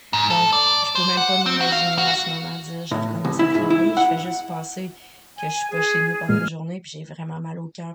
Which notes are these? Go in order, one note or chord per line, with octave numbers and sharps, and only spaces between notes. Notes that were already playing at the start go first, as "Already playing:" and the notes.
G#2
A4
D5
C5
F#5
C4
F#4
F5
F#4
A2
C2
E4
G#2
E4
F#5
G#5
G#4
A#2 G#3 F6